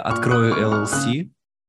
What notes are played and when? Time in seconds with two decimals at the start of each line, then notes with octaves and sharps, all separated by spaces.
0.10 A#2 C#6 F6
0.31 D#6 F#6
0.51 G#3 C#6 F6
0.72 C#6 F6
0.92 C#3 D#6 F#6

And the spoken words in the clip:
открою LLC